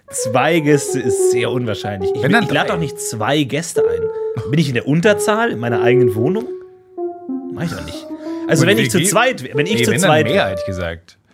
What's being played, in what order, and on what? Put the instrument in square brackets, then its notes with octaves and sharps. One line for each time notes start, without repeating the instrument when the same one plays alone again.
[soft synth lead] C#5
B4
C5
B4
A4
G#4
F#4
G4
F#4
F#4
G4
G#4
G#4
A4
A#4
A4
G#4
F#4
F4
C4
C4
D4
D#4
D#4
E4
A4
A#4
A#4
D5
D5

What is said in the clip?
Zwei Gäste ist sehr unwahrscheinlich. Ich, Wenn dann ich lade drei. doch nicht zwei Gäste ein. Bin ich in der Unterzahl in meiner eigenen Wohnung? Mach ich doch nicht. Also Und wenn ich zu WG zweit, wenn ich nee, zu wenn zweit dann mehr, hätte ich gesagt.